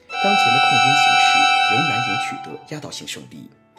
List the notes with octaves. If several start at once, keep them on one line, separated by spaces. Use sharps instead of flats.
F#5 G5 E6